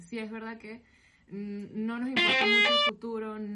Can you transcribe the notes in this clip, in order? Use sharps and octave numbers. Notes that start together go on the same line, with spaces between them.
F4
C4
G#4
D5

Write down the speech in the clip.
Sí es verdad que no nos importa mucho el futuro,